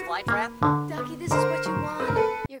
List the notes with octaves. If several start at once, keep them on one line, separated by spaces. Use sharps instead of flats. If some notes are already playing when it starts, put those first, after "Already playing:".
Already playing: F#4 B4
A#3
D3
B3
D3 A#4 C5
F#3
C4 B4
A#4
A4 B4